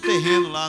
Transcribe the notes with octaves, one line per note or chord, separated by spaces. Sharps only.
F4
F4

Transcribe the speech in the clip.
terreno lá